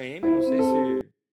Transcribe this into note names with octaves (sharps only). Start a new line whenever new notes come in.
E4 C5
C4
A4
G4